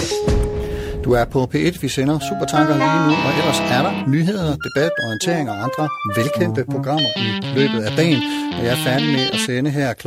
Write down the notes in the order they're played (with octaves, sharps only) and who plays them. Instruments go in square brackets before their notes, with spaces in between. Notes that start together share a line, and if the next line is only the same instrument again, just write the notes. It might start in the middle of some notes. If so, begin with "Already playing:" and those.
[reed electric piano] G#4
[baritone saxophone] C#3
[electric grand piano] D#4 [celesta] E6 G6
[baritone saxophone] C#4 [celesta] D#5 A#5
[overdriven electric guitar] G2 E4 [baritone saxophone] E3
[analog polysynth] D#2
F6
D5
G#6
F#3
F5
C5
D6
D5
A2
C#3
[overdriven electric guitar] D#5
G3
C#3
A3
C#3
D4
F2
D#3
A#3
G4
A3